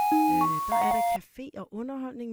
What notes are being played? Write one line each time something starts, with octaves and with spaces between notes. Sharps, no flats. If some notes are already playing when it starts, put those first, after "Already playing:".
Already playing: F#5 G#5
D#4
C#6
F5 A#5
F#5
F5